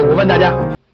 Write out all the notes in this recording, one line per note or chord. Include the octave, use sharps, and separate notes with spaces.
C2 C3 F#3
C2 C3 F#3 G#4 C5
D#3 A#3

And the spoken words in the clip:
我问大家，